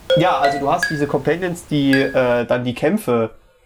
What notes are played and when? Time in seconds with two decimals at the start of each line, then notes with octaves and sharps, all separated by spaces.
0.10 C5
0.45 F5
0.83 G#6
1.93 G#6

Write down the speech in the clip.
Ja, also du hast diese Companions, die äh, dann die Kämpfe